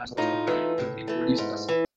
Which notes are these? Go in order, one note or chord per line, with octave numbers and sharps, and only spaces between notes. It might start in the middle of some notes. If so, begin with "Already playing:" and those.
A2 D#4 F4
E3 A3
A2
E3 A3
G#2
E3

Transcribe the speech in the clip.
nuestros compañeros articulistas